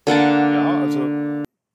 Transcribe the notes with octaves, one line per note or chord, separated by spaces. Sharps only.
D3 A#3 F#5 A5